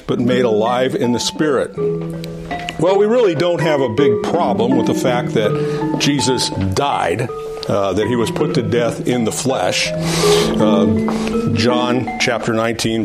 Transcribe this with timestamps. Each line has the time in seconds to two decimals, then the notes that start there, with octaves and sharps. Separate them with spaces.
0.13 G#3
0.21 G3
0.30 F#3 B4
0.66 E5
1.04 A5
1.40 B4
1.77 E3 G#4
2.13 C#5
2.51 F5
2.88 G#4
3.25 C5
3.61 F4
3.98 F#3 G#4
4.22 G#3
4.34 D4
4.47 G3
4.63 F3
4.71 F#3 D#4
4.90 F3
5.08 D#3 F#4
5.27 D#3
5.45 D3 A4
5.81 D#4
6.19 A5
6.55 C#5
6.92 F#5
7.29 A4
7.66 C#5
8.02 F#3 F4
8.15 F3
8.27 E3
8.39 D#3 A#4
8.76 D4
9.12 F#5
9.50 C5
9.86 E3 D#5
9.97 E3
10.05 F3
10.23 F3 G#4
10.41 A3
10.54 G#3
10.60 D#4
10.67 A3
10.96 F#4
11.33 A#3 A#4
11.70 D#4
12.07 F#5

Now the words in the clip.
but made alive in the spirit. Well, we really don't have a big problem with the fact that Jesus died, uh, that he was put to death in the flesh. Uh, John chapter 19,